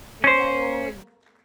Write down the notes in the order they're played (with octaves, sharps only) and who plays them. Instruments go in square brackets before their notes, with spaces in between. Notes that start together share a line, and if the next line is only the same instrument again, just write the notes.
[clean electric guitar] C#4 C5